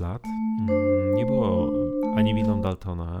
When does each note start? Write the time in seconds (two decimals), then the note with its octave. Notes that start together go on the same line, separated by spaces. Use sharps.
0.24 A3
0.68 D4 C5
1.13 A3
1.57 D4
2.03 A3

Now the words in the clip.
e, lat, mm, nie było ani winą Daltona,